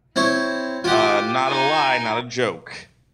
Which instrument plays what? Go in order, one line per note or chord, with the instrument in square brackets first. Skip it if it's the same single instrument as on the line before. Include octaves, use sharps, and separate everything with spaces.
[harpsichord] C4 E4 C#5
[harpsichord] F4 F#5 [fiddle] G4
[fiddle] D#4 G#5